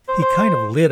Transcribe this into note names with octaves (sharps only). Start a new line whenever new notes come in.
C5
C5